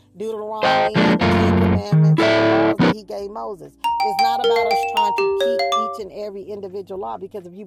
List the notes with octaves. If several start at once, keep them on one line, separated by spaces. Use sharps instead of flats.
C5 D#5 F#5 G5
F3 G#3 A#3 D4
F#2 A3 A#3 F4
D#3
E4 A4 D5 E5
F3 B3 C#4 D#4 A#4 B4
A#5
G5
G5
A#4
F5
G5
E7
A#5
G4
C#5
F5
D6